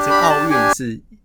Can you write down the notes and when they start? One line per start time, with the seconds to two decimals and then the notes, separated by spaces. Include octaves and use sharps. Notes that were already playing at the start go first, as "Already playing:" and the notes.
Already playing: D4 G4
0.10 B5
0.22 A#5
0.30 A5
0.50 D4 G4 G#5